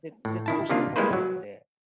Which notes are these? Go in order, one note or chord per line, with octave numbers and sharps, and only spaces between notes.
A2
D#3 E4 A5
C3 D#3 A#3 D4 F4
G3 G#3 A#3 E4 B4 C5
F#3